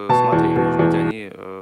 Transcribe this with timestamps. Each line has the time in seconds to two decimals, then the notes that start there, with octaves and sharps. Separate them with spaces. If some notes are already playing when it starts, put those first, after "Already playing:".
0.09 B2 A5
0.32 E2
0.56 B2
0.79 E2